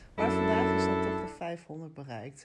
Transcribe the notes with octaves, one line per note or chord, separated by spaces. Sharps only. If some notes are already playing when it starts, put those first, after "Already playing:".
F#2 D4 E4 A4